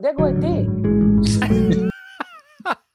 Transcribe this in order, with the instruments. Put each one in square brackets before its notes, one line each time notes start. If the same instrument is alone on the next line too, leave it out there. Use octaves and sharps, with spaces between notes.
[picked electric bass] A1 D3 F#3
A1
G#2
G#2
A1 E3 G#3
A1
G#2
G#2
B1 F#3 A3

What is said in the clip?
There go his dick. the